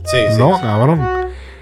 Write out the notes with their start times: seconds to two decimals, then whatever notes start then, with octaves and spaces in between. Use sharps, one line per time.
0.07 D#5
0.48 F#5
0.97 F#4